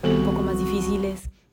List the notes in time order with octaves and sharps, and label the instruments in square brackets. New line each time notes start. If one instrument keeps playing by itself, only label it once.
[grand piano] C2 F#7 [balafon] D#3 B3 A4 [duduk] F#4